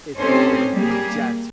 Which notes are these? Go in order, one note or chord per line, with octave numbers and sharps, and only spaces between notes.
C4 C#4 D#4 G4 A4 C5
G3 A#3 G4 G#4